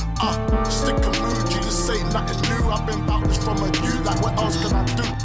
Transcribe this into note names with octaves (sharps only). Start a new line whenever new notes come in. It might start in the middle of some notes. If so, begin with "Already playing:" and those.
A3
A3
C#4
A2
F3
F3
D#2
D#2
D#2
D#3
F1
D#3
E3
B1
E3
B2